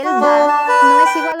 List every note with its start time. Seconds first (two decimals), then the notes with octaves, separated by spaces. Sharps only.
0.04 F#4
0.21 D4
0.48 A5
0.68 B4
1.06 G5